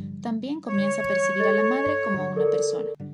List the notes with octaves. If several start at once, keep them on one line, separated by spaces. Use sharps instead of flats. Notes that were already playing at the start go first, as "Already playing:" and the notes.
C#5
A4 D#5 A6
A4 A#4 D5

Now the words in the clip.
también comienza a percibir a la madre como una persona,